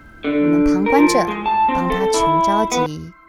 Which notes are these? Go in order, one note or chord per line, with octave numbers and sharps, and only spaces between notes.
D3
A#4
F3
G#3
A5
C4
A4
E4
B3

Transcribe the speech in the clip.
我们旁观者帮他穷着急，